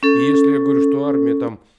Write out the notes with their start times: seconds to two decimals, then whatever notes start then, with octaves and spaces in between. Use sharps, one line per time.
0.03 C#4 A4